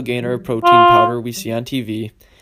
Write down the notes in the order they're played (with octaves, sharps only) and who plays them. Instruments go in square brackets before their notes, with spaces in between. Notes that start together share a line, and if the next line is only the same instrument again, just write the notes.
[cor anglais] F4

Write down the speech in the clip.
gainer protein powder we see on TV,